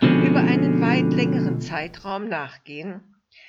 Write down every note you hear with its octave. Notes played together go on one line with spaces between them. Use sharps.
B2 D3 F3 G#3 C4 C#4